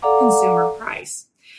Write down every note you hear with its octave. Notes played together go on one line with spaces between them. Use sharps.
A4 D5 F5 F#5 A#5 D6